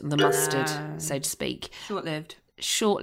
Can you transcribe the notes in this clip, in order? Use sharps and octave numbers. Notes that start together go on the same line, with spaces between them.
G4 G#4 A#4 B4 F5 G6